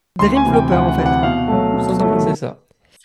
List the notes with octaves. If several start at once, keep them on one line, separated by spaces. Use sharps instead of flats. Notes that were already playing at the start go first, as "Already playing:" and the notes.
D2 C6
G#5
C3 E3
G5
D2 F#5
F#5
C3 E3
F#5
B2 F5
F#3 A3
B2
F#3 A3